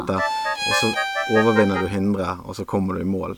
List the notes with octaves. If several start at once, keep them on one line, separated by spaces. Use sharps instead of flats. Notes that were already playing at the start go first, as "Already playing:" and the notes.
D5 E5 A5
C#5 D#5
G#5
C5 D5
C#5 D#5 G5
D5 E5
C#5 D#5
A#4 C5
G#4 A#4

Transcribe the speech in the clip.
dette, og så overvinner du hindre, og så kommer du i mål.